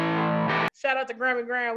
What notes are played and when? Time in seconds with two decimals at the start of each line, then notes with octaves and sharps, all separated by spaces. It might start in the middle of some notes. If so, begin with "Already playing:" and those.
Already playing: A2 E3
0.49 A2 E3 G4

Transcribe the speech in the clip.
Shout out to Graham and Graham.